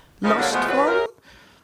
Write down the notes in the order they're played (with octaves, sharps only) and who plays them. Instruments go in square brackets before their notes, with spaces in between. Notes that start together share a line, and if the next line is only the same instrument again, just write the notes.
[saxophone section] C#3 F3 D#4
D3 F#3 G3 A#3
B2 F3 G#3 A3 B3
E3 F#3 G3 B4
F#2 A#4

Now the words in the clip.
last van.